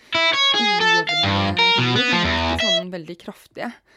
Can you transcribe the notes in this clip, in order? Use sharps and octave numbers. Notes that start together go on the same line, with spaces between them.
E4
C#5
G#4
A4
F5
G2
A#4
B2
B3
F3
E2
E5